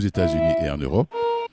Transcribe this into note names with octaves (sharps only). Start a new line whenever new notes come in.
E4
A#4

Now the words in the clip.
États-Unis et en Europe.